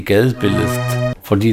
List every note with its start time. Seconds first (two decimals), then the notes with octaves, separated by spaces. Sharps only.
0.32 B2 D#5